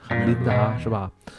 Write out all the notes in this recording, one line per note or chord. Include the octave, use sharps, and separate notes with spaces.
A#2
B2